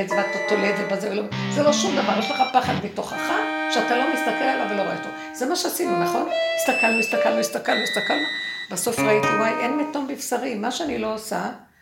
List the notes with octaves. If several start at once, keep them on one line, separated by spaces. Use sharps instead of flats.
F4 A4 D5 D#5 B5 B6
G#3
C3 G3
A3
G#3 D5
G5
F#2 D3
D#4 G5
F4
E5
E7
D5
A#6 B6
C#3
D#4